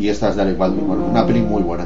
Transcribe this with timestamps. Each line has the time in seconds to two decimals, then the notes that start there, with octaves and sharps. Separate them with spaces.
0.67 G2
0.77 D#3
0.88 C#3
0.98 F3